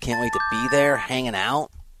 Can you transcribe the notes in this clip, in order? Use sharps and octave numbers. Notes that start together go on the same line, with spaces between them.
A5 A6
D6
G6
D6
A6
A5